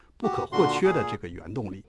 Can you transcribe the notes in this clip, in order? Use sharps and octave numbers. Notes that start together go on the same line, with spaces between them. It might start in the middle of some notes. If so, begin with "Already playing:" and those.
F#4 G4
A#2 D3 F#4 C6
A#2 G#4